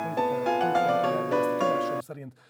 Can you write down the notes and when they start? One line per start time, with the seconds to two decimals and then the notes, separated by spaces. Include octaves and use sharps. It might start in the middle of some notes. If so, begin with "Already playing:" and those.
Already playing: A2 G#5
0.17 B3 A5
0.46 F4 G#5
0.61 F#5
0.75 F3 F5
0.89 D5
1.03 B2 C#5
1.31 D4 B4
1.60 F4 C#5